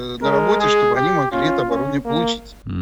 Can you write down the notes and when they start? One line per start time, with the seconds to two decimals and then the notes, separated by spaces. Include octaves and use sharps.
0.23 G#3 A#4
0.60 G#4
0.96 G4
1.32 C#4 F4
1.69 C#4
2.06 A#3